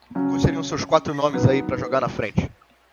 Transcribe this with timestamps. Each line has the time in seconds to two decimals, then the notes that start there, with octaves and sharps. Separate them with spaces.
0.15 C#3 F#3 C#4
1.34 D#3 F#3 B3